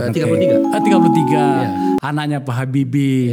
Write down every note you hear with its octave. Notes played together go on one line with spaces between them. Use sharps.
B3 E4 B4
C#5
C#5
A3 C#4 E4
G#5
G#3 B3 E4 G#5
G#5
G#5
B3 D4 F#4 A5
G#5
F#3 C#4 E4
G#3 C#4 F#4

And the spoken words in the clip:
Eh, 33. Oke. Eh, 33. Iya. Anaknya Pak Habibie.